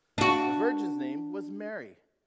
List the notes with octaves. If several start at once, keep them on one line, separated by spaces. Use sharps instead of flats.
D4 F#4